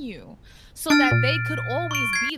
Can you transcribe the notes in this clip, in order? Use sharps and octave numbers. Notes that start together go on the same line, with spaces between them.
D4 F6 A6 D7
A#2
C#6 D7
G#6 C7